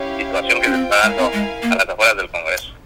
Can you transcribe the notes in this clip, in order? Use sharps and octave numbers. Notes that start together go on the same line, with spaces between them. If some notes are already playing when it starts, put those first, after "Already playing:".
Already playing: C#4 E4 G4 C#5 F5
F4 C5 G5
C#4
C4
G#3 E4 A#4 F5 G#5
C4
G#3
A#3